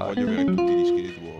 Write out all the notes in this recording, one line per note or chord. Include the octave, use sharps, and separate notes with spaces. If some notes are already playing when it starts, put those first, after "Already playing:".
B3
A3
C#4
F#3
F4